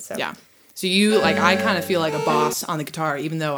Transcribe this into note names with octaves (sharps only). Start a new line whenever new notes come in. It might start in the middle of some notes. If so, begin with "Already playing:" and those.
A3 C#5 G5
G2
A4 A#4
A#3 F#4